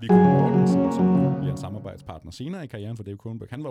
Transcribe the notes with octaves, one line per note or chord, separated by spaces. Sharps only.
F#3 G#4
C#3
A#3
F#3
C#4
A#3
F#3
C#3